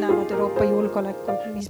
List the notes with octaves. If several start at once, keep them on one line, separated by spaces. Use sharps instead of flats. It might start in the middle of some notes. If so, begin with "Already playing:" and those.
Already playing: D#4 G4
F4 G#4
G4 A#4
G#4 C5
D5 F5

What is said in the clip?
näevad Euroopa julgeolekut, mis